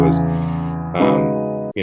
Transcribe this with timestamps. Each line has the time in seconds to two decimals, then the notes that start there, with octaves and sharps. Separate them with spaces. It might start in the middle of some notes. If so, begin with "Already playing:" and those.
Already playing: E2 C#3 E3
1.00 C#3 G#3 D#4 F#4 B4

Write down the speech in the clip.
was um you